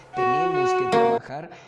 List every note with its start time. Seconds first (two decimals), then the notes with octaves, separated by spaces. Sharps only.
0.15 F#4
0.53 F#4
0.92 A#3